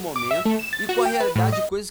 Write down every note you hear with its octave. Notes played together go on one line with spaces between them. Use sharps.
D6
E5
A3
E7
A6
F#4
G5
B4
A2
D#5